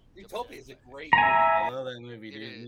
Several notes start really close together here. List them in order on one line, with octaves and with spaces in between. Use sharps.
A#5 G#5 E5